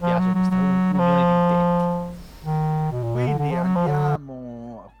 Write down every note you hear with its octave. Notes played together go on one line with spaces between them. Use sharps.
F3
F#3
F#3
F#3
F#3
F3
D#3
B2
A#2
B2
D3
D3
F3
F#3
F3
D3